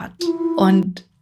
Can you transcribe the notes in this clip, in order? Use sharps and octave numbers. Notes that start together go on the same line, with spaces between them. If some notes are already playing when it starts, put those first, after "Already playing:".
F4
E4